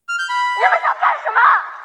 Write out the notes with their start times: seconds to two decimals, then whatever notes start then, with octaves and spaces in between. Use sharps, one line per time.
0.09 F6
0.19 G6
0.29 B5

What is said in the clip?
你们想干什么？